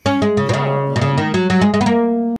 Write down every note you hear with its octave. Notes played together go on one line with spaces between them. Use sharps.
C#4
G#3
C#3
B2
C#3
B2
C#3
D#3
F#3
F#3
G#3
G#3
B3
A#3